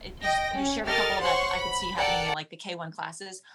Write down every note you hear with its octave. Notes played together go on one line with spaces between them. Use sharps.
D#5 G5 A#6
C#4
G4 A4 A#4 D#5 F6 A6
C5 C#5 F#5 C6 C#6
B5
A4 A#4 D5 F#5 G5 A5